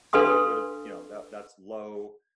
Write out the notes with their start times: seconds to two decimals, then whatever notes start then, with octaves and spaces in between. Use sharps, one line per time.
0.13 D4 A4 B4 F5 C6 D#6